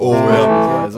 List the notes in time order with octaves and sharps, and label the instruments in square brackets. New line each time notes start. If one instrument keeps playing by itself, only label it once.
[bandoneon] C3
A3
E3
C3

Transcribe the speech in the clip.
Oh, ja.